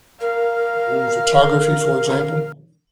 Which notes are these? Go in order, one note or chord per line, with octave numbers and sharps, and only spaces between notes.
A#4 F5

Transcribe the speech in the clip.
In photography, for example,